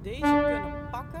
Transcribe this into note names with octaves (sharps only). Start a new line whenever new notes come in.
D4